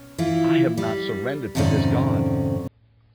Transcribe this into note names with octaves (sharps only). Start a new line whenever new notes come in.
E3 E4 F4
G3
F2 G#2 C3 D#3 C#4 D5